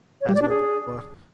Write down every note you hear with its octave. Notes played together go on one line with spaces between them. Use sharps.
C#5
G4
D5
D4
G#4